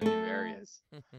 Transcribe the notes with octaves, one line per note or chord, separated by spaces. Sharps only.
A3 A4